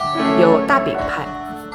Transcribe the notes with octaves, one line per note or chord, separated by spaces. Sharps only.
A3 C#4 E4 C#5